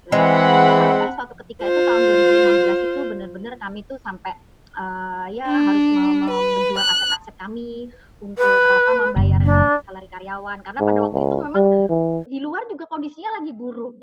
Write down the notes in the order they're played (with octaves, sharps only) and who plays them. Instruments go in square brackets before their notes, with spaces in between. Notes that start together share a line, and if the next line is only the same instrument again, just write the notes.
[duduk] E3 [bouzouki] G#3 [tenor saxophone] C4 [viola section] F#5 B5
[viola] F4 C5
[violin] D4
B4
F#6
[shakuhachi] B4
[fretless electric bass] F#1
[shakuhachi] D4
[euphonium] G#2
C#2
G3
E3